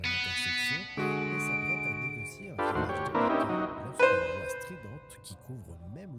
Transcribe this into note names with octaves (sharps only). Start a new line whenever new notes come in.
B3
D3 G#3 F#4 G#4 D7
D4 F4 G4 A4 B4
D#2 A2 F#4 C5
G4 C#5
A#3 C4 D4 E4 A#4 B4
C#4 D#4 E4 G4
F#3 D#4
B4 C5